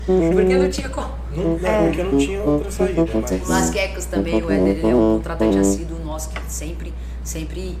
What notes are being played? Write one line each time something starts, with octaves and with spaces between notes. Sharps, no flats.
F#3
E3
F#3
E3
E3
C#3
D3
F#3
E3
A2
F#2
E2
G2
A2
G2
F#2
G2
A2
B2
A2
A2
G2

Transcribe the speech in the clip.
Porque não tinha como. Não, não, porque não tinha outra saída, mas... O Las Quecas também, o Éder, ele é um contratante assíduo nosso que sempre, sempre